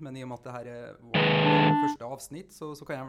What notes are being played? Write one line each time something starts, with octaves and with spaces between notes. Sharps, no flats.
D#3 G#3 B4
D4